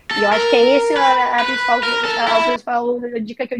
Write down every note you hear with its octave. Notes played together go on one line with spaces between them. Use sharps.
A4
A#4
B4
B4
A#4
A4
E4